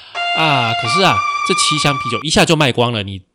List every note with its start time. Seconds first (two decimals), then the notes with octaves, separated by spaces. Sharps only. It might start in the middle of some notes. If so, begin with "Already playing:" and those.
0.15 F5
0.87 D6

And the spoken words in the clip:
啊，可是啊，这七箱啤酒一下就卖光了，你。